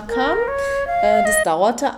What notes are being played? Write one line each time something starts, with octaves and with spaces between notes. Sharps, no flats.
A#4
C#5
F5
D#5